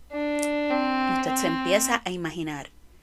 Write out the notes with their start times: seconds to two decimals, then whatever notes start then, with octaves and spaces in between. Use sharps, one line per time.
0.12 D4
0.70 C4
1.26 C4